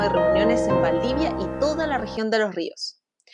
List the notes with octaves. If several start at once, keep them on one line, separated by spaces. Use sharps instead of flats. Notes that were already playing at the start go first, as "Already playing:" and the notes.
Already playing: C2 C3 F3 G#5 A#5
D#5
C2
C5
C3 C5
C2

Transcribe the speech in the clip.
de reuniones en Valdivia y toda la región de los ríos.